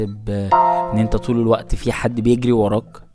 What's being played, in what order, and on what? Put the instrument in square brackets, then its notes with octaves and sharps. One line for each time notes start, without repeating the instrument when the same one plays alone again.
[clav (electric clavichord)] F3 E5 F5 A#5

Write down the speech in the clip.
إن أنت طول الوقت في حد بيجري وراك.